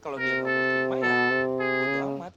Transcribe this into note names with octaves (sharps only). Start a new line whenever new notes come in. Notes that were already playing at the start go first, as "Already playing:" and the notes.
C3 A#4
A4
B2 A4
C3
G#4
C#3